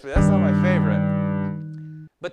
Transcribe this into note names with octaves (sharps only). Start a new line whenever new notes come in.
G2 D#3